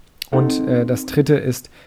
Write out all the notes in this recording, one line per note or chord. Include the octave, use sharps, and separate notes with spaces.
C4 D#4 A4 F#5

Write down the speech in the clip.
Und äh, das dritte ist